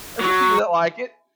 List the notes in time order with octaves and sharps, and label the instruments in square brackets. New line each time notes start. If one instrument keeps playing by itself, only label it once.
[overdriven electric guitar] F#3